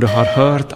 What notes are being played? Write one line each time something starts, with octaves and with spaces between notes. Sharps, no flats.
D#5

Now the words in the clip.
du har hört